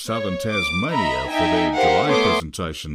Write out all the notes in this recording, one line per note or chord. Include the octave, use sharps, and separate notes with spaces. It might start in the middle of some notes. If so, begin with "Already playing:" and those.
C#5
D6
D#5 E5 A#5 B5
D#4 E5 G5 G#5
G4 A#4 C5 F5 F#5
A3 B3 C#5 C6 D6 D#6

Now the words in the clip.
Southern Tasmania for their July presentation